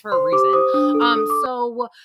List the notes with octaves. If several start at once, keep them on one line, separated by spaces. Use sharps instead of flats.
C5 C6
G4 D6
C5 D#6
D4 D#6
A4
D#6
A4
D6